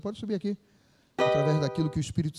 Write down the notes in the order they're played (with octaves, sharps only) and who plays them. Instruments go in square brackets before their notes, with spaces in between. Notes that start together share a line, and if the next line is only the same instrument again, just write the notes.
[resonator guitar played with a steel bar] G4 B4 D#5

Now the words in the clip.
Pode subir aqui. Através daquilo que o Espírito